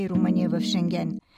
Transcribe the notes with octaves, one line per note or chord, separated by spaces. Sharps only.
G3 A3 A#3 D#4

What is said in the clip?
и Румъния в Шенген.